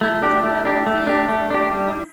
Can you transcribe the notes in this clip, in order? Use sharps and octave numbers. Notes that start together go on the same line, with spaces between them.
A3
D4 G4
A3
D4 G4
A3
D4 G4
A3
D4 G4
G3